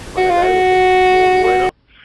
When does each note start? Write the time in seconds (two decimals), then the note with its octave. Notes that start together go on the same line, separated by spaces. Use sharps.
0.17 F#4
0.30 F4
0.43 F#4
1.44 F#4